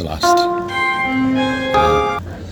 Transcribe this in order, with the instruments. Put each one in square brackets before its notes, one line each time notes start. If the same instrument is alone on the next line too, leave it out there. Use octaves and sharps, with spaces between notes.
[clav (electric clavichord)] F4
[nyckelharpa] G5 C6
C4
C5 G#5
[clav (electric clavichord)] G#4 [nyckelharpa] F5 D6